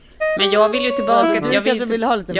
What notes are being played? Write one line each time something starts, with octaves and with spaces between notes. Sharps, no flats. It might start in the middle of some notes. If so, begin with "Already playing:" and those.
D#5
G4
G#4
C#5
C#5
E4
D3